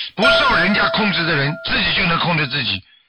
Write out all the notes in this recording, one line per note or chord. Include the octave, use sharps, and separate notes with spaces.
E5 F6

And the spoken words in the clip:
不受人家控制的人，自己就能控制自己。